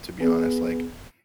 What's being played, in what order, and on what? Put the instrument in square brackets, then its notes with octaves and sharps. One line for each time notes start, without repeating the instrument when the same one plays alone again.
[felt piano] B3 G#4